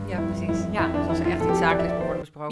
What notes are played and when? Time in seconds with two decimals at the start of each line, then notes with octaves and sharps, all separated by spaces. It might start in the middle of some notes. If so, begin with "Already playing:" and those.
Already playing: G2
0.18 F2 E4
0.49 F2 E4
0.79 F2 E4
0.94 D4
1.09 E3 E4
1.25 F4
1.40 F2 A4
1.49 G4
1.56 A4
1.71 F3 D5
1.79 E5
1.89 D5
2.01 B3 C5